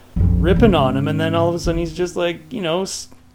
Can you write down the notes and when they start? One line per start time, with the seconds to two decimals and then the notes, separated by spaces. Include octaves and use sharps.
0.16 A#1 F2
0.55 G#2 C#3
1.65 D#3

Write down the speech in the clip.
ripping on him and then all of a sudden he's just like you know